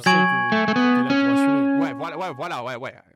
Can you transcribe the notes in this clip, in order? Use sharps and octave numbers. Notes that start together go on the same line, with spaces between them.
F#3 G#5 C#6 G#6 D7 F#7
A3
A3
B3
C#4